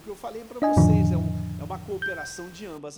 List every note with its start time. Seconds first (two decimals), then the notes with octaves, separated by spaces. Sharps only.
0.62 D4 D#5 G#5
0.76 F2 A2 D3 D#3 F3 D4
2.02 G6